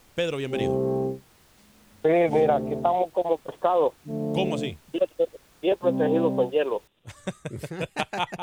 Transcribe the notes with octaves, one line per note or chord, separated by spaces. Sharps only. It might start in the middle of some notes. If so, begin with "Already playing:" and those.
C2 C3 A3 C4 G4
D2 C3 A3
D3 F3 A3
C3 G3 C4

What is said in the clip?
Pedro, bienvenido. Sí, mira, aquí estamos como pescados. ¿Cómo así? Bien, bien protegidos con hielo.